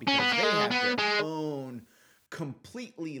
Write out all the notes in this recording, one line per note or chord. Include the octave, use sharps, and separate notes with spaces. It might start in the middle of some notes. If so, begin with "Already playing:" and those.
C#4
B3
A#3
G#3
B3
G#3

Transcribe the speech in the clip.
because they have their own completely